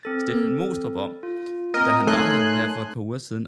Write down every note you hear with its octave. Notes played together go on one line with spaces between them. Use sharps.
C4 A4 A6
F4
A#3 C4 A#4 D#5
A3 D#4 C#5 G#5 A5 C6 F#6